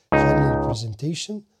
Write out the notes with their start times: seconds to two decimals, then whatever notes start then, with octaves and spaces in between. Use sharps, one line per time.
0.12 C#2 D#4